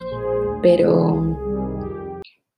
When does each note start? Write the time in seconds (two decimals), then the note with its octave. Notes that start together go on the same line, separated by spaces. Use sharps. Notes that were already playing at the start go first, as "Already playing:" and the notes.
Already playing: A#1 C5
0.11 A#2 G#3 G#4
0.44 D2
0.78 C3 F3 G#3
1.11 C2
1.45 C3 D#3 G3
1.78 F2 G4